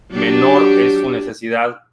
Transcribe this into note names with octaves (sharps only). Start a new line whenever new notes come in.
F#3 D4 G4